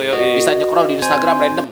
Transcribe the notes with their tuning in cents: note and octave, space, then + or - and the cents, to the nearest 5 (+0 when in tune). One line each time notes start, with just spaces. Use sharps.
F#4 +0 A#4 +0 D#5 -20
C4 +0 C5 +0 G#5 +0